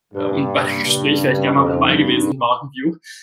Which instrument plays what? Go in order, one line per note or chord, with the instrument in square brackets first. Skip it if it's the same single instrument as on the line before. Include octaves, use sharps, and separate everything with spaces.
[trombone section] G2 [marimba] A#2
[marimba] G3 A#3
A#2
G3 A#3
[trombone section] G2 [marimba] C#3
[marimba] G3 C#4
C#3
G3 C#4
[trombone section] F2 [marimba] G3
[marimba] C4 D#4
[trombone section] G2 [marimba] G3
[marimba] C4 D#4